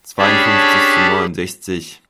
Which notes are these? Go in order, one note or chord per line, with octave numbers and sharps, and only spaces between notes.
C#4 D4 G4 G#4 A5 B5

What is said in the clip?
52 zu 69.